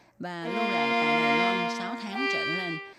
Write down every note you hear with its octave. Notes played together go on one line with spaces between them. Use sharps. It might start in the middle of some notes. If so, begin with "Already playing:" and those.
A#3 F4
G4